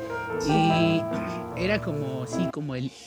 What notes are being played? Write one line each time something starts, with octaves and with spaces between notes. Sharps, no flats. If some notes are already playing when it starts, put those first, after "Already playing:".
Already playing: A2 C5
A#4
E3 A#3 A4
G4
A2 E4
F3 A#3
A#2
A3
C3 E4